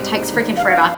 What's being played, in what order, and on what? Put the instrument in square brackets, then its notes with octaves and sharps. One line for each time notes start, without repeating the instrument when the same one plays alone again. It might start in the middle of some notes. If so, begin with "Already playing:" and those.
Already playing: [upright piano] C2 G#2 G3 C4
A#3
G#1
[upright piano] G2 [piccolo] F5
[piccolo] F5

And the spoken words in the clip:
It takes freaking forever.